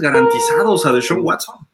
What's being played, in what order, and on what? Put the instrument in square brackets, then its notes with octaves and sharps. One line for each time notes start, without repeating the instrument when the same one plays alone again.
[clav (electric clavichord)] A#4